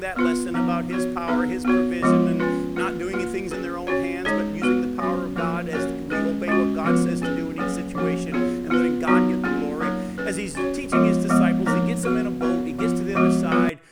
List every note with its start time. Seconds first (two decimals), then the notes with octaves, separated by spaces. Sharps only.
0.16 B3 F4 B4
0.54 F3 B3 D#4
0.91 B3 F#4 C#5
1.28 B3 D#4 G#4 B4
1.65 B3 F#4 C#5
2.03 F3 G#3 B3 F4
2.40 C#4 F4 B4
2.76 A#3 F4 B4
3.13 A#3 F4 B4
3.51 C#4 G#4 B4
3.87 C#4 F#4 C#5
4.25 G#3 D#4 G#4 C#5
4.62 B3 F#4 B4
4.99 F#3 C#4 F#4
5.36 F3 A#3 F4 A#4
5.73 A#3 C#4 F#4 A#4 C#5
6.10 G#3 C#4 G#4 B4
6.48 G#3 C#4 F#4
6.84 F3 B3 F4 B4
7.22 C#4 G#4 B4
7.58 F#3 A#3 C#4 G#4 B4
7.95 F3 A#3 C#4 F#4
8.32 B3 F4 G#4 C#5
8.70 B3 F4 B4
9.07 F#3 B3 D#4 F#4
9.44 A#3 C#4 F4 G#4
9.81 F#3 A#3 D#4 A#4 C#5
10.18 C#4 G#4 B4
10.55 C#4 F#4 C#5
10.92 F3 G#3 B3 F4
11.29 F3 G#3 B3
11.66 F3 A#3 D#4 A#4
12.03 B3 F#4 B4
12.41 B3 F#4 A#4 C#5
12.79 F3 B3 F4
13.15 F3 G#3 B3 F#4
13.52 F#3 B3 F4 B4